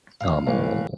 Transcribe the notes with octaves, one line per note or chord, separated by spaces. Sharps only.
F5
A2 E3 F5